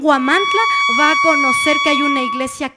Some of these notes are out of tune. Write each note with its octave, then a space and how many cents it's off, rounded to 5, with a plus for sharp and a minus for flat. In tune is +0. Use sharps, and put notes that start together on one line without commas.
C#6 +30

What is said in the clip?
Guamantla va a conocer que hay una iglesia